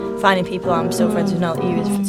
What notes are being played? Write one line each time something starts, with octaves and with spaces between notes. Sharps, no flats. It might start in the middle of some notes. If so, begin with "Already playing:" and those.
Already playing: G3 A#3 E4 G4 A#4
B2 A#3 C#4 G4
C#3 G#3 B3 G4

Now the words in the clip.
finding people I'm still friends with now. Like you, Mm.